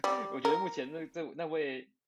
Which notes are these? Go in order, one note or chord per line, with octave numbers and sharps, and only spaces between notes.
G3
A#4